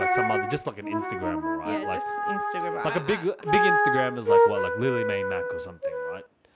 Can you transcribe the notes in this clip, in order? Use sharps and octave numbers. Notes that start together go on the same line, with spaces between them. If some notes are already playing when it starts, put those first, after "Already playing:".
Already playing: F#4
D#4
E4
F#4
D#4
D#4
E4
D#4
G#4
G#4
A#4
B4
B4
C#5
B4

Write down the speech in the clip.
Like some other, just like an Instagrammer, right? yeah, like, just Instagram. like a I- big I- big Instagram is like what like Lily Maymac or something, right?